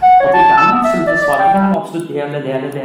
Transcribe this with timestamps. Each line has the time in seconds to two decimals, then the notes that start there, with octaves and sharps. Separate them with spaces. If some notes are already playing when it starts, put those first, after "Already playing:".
0.03 F#5
0.20 C#5
0.34 A5
0.58 E6
0.72 B3
0.84 E5
1.07 D5
1.21 D5
1.39 G5
1.54 G3